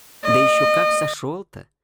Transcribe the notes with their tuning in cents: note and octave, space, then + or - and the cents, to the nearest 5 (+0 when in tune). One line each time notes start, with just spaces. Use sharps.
D#5 -30